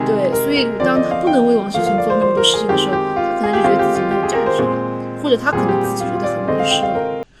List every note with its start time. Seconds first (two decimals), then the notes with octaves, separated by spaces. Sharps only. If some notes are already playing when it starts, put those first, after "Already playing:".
Already playing: C3 D#3 G#3 G#4
0.33 A#4
0.56 A#4
0.80 D3 F3 C4 D5
0.96 D#5
1.11 F5
1.27 G5
1.74 D3 F3 A#3 F5
1.86 F5
1.98 D5
2.10 C5
2.21 C5
2.37 A#4
2.54 G#4
2.69 D#3 G#3 C4 G4
2.93 G4
3.16 F4
3.43 G#4
3.53 G4
3.64 D3 G#3 C4 F4
3.79 G4
3.95 F4
4.11 G4
4.23 G#4
4.35 A#4
4.46 C5
4.58 A#2 G#3 C4
5.53 A#2 G3 C4 G#4
5.69 G4
5.84 G4
6.00 F4
6.16 F4
6.24 D5
6.48 D3 G#3 C4 D#5
6.59 F5
6.71 G5
6.83 F5
6.95 A#4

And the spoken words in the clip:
对，所以当他不能为王诗晴做那么多事情的时候，他可能就觉得自己没有价值了，或者他可能自己觉得很迷失了。